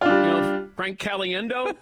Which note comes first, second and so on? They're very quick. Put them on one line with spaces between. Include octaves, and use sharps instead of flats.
F4 D4 G3